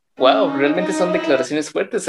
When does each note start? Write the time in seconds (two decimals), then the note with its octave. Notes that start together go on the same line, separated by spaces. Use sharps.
0.18 C#4
0.48 D#4
0.79 D#4
1.09 E4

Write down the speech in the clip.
Wow, realmente son declaraciones fuertes.